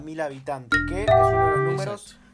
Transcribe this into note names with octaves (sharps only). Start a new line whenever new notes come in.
E1 D4 F6 A#6
E1 A2 G4 E5 F#5
C#3